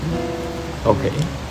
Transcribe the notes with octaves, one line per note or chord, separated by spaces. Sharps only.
B3 E4 F4
C#3 G3
C#3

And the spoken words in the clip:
嗯、OK，